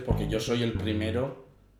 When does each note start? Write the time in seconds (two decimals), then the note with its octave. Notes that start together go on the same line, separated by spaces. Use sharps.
0.10 G#1
0.33 B2
0.47 A#2
0.75 F#2